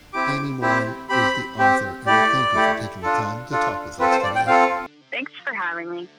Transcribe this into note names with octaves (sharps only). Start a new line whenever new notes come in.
C4 E4 G4 D6
C4 E4 G4
C4 G4 B5
C4 G4
A3 E4 G4 D5
A3 E4 G4
D4 F4 A4
D4 F4 A4
C4 F4 A4 B4
C5
D5
G5
C4 F4 A4 F5